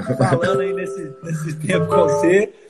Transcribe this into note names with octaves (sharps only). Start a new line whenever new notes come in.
E5
G4 C5 E6
D#3 E3
G#2 E3 A4 D#5 C#6
F#4 G#4 D5 A5 D#6 E6